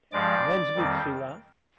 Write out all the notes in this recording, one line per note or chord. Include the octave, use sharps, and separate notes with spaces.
G2 F3 G#3 D5 D6
F2 D#3 G3 C4